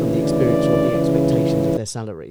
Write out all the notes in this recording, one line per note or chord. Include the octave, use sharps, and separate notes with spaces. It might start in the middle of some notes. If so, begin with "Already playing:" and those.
Already playing: D2 C#3 E3
D5
C#2 C#3 E3